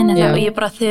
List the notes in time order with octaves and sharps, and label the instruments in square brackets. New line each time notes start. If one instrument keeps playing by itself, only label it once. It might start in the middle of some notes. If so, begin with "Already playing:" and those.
Already playing: [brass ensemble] F4
[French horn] A3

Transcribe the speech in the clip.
inn, og ég bara, þau